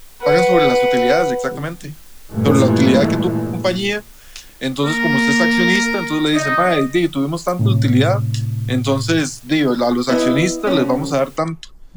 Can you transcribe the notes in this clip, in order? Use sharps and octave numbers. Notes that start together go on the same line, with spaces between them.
B4 F#5
G2 A#2 E3 G#3 A3
A#3 A#4
D#4 D#5
A2 C3
B3 E4 D#5
C2 C#4